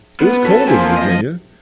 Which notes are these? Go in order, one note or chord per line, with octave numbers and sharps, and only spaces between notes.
B3
C#4 F#4 A4 B6
F3 A#3 C4 G#5
F3 D#5 B6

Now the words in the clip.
it was cold in Virginia,